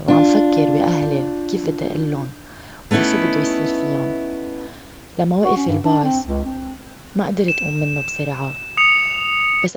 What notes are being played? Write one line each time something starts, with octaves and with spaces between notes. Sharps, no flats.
D4 F4
A3 B3 C#4 D#4 E4
F#4
C#4
G2
D4
C4
C#2
C4
E7
D#6 C#7 F7